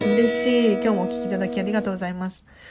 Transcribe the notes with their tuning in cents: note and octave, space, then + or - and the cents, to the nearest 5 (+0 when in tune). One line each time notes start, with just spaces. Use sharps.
B3 -45 E4 -35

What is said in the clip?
嬉しい。今日もお聞きいただきありがとうございます。